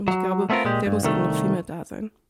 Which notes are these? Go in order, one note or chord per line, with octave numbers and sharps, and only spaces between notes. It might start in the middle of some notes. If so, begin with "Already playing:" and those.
F#3
A3 B3 C4 F4 A#4
A#2 G#3 G4
G2
C2 D#3 A3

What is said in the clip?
Und ich glaube, der muss eben noch viel mehr da sein.